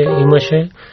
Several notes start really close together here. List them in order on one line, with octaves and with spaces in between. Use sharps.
C#5 G4 A#4